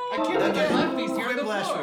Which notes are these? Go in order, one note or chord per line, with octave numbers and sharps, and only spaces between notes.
D#4 E5 A5
E4 G4 A4 A#4 C5 F5
F#3
F#3 A3 B3 D4 F4
C4 E4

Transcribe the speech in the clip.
I can't believe I Again, left these here on the Quiplash floor.